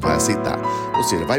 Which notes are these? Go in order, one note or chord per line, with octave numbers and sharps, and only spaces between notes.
A2 F#3 B3 E4 C6
B5
A#5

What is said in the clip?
vai aceitar. Ou seja, vai